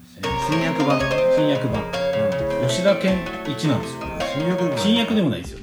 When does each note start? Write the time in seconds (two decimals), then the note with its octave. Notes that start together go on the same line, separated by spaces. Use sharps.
0.23 C3 A#4 C#5
0.42 F3
0.52 A#4 C#5
0.61 C4
0.80 C3 F5
0.90 D#5
0.99 C3 C#5
1.11 C5 D#5
1.18 C4
1.37 F#3
1.55 C#3
1.74 A#3
1.93 C#3 C#5 F5
2.13 C#3
2.32 C#3
2.50 C4
2.69 A3
2.88 C4
3.08 A3
3.26 F#3
3.45 A3
3.64 C3
3.83 C3
4.01 D#3
4.20 C4 C#5 F5
4.40 D#3
4.58 D#3
4.77 D#3
4.96 D#3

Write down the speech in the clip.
えーい新訳版ね。新訳版。うん。吉田健一なんですよ。新訳でもない新訳でもないですよ。